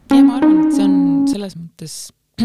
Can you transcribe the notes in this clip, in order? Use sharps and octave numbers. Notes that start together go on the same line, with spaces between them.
C#4
D#4
C#4